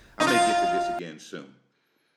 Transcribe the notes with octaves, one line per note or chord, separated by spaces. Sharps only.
D#4
F4